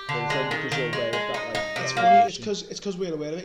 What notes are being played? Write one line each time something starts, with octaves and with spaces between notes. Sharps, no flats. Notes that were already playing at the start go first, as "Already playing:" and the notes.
Already playing: G4
D3
G#3
D#3
D#3
G#3
G#3
D#4
D#4
C3
A#3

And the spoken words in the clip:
But it's only because you're aware of that like. It's that funny. It's because it's because we're aware of it.